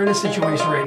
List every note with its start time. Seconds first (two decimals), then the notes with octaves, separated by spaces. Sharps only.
0.07 F4
0.25 G#3
0.42 D#5
0.60 F4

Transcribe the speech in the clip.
in a situation right